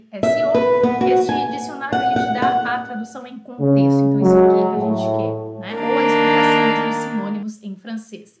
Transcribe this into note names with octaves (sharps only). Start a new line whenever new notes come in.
E5
B4
B3
F#4
G#5
F#5
F#5
F#5
C#3
F#3 G#3
A2
D#3 A#3 D4